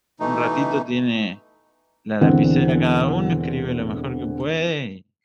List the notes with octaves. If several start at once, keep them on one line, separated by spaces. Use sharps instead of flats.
B2 E3 A3 D#4
E1 D3 E3 C4 F#5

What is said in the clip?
un ratito tiene la lapicera cada uno, escribe lo mejor que puede